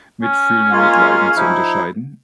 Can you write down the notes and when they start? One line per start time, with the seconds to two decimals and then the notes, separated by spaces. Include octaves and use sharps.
0.22 C#4
0.72 G#3 A#3 F4 G#4 F5
1.36 F3 D#4 E4